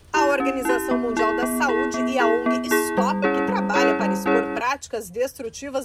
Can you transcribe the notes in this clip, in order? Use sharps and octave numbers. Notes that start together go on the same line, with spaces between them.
E4 G4
C#4
E4 G4
B3
E4 G#4
B3
E4 G#4
B3
E4 G#4
B3
E4 G#4
G3
C#4 E4 G#4 C#5
G3
C#4 E4 G#4 C#5
G3
C#4 E4 G#4 C#5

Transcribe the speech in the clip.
A Organização Mundial da Saúde e a ONG Stop, que trabalha para expor práticas destrutivas